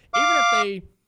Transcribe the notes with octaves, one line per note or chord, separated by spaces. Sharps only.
F5 D6